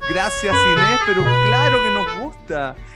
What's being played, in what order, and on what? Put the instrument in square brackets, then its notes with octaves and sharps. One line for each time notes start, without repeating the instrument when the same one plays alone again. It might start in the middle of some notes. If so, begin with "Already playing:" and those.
Already playing: [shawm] C#5
[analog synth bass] F#2 [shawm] B4
[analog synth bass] C#3 [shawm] A4
[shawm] G#4
[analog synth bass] C#3
[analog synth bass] B2 [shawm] B4
[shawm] B4
A4